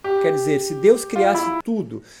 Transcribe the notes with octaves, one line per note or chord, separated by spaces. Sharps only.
G4
F4
E4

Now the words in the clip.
quer dizer, se Deus criasse tudo